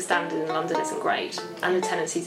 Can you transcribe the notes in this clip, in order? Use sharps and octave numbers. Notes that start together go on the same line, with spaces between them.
D4
F#4
D#4
A3
D#5
A4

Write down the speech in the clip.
standard in London isn't great and the tenancies